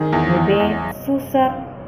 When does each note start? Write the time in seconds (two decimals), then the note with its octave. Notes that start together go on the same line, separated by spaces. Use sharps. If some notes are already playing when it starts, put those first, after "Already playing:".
Already playing: D#3 G#4
0.13 E2
0.36 E2
0.60 E2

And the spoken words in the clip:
mas bem susar,